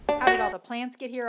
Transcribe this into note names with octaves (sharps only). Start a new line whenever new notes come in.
D4
F#4